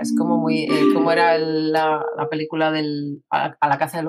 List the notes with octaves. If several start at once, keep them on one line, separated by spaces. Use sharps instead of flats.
A#3 D4
A#3 C4 D4 F4 G4 D6
A#4